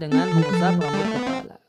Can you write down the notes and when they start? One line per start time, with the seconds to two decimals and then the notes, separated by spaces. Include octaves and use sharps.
0.11 C4 A4
0.32 E3
0.42 B4
0.50 G3
0.53 F3 A4
0.82 A4
0.93 G3
1.05 A3
1.16 B3
1.27 C4